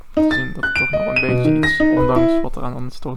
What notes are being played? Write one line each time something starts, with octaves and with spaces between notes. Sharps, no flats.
D#4
A6
F#6
D7
D#5
D#7
B2
D#3
A#6
D#4
B4
E4